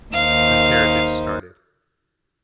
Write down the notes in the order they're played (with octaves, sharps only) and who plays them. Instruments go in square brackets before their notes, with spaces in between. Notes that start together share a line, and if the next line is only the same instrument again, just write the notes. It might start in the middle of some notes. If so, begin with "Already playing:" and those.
[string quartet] D#2 D#4 C5 [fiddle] F5